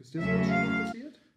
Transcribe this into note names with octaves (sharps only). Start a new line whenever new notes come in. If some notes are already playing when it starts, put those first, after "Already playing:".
E2 C#3 F#3 A3 C#4 E5
F5